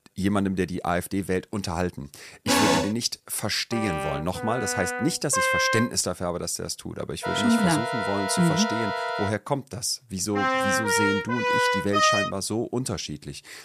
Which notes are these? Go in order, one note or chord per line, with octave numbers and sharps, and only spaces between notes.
E2 C#4 B4 C#5 A5
G3
B3
C5
A#4 B4 E5 F5
C4
A#4
B4
D#5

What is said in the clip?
jemandem, der die AfD wählt, unterhalten. Ich würde den nicht verstehen wollen. Nochmal, das heißt nicht, dass ich Verständnis dafür habe, dass der das tut, aber ich würde Schon nicht klar. versuchen wollen zu mhm. verstehen, woher kommt das? Wieso, wieso sehen du und ich die Welt scheinbar so unterschiedlich?